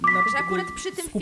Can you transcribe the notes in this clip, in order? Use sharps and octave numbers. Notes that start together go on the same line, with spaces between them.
D6 B6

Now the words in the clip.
Na, że akurat przy tym skup...